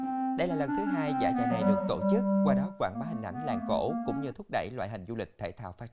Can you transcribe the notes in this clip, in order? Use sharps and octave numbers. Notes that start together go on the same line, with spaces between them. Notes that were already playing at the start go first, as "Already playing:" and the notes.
Already playing: C4
C#4
D4
C#4
C4
B3
F#3
G3
G3
F#3
G3
G3
A#3
A3
B3
A#3
A3
A#3
C#4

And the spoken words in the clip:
Đây là lần thứ hai giải chạy này được tổ chức, qua đó quảng bá hình ảnh làng cổ cũng như thúc đẩy loại hình du lịch thể thao phát